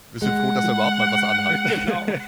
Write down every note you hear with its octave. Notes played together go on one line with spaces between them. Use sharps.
G#3 F#5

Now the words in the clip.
Wir sind froh, dass er überhaupt mal was anhat. genau.